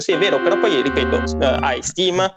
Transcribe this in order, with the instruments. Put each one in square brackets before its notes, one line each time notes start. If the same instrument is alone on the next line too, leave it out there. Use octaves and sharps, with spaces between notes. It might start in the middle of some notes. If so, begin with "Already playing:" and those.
[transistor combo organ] C4 F#4 G4
[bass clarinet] F4
D#2
[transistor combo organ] D6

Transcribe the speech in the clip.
Sì, è vero, però poi ripeto, uh, hai Steam,